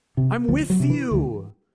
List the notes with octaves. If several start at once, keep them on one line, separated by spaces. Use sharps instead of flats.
C3
D2 F3
F#3
C3
E3
D2